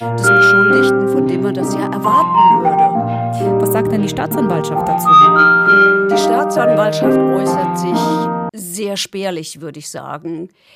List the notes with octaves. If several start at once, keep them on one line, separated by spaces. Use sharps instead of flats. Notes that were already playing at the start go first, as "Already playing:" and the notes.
Already playing: A#2 A#3 F4
G3 F6
C4 G4
C3
G3 D#4 G4
F3 C6
A#5
A#3 G4
G5
A#2 F5
G3 D#4
D#3
A#3 G4
F3 G5
D#6
D#4 G4
F6
G3 F6
D#4 G4 F5
D#3 D#5
C4 G4
F3
A#3 D#4